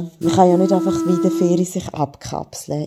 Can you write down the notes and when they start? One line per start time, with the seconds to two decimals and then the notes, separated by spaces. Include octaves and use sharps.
0.22 E4
0.49 E4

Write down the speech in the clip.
man kann ja nicht einfach wie in der Ferien sich abkapseln.